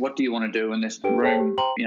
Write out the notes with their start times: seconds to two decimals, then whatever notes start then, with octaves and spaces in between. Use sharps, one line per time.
1.04 D4 G4 A4 B4 G5 D7
1.21 G#4 A4 C5 C#5 G5 A5
1.40 G4
1.58 C5 G5 A#5 C6 F#7